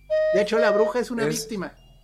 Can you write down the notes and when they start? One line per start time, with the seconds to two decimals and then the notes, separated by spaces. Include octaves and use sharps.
0.09 D#5
0.55 D#5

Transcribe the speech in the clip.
De hecho, la bruja es una víctima.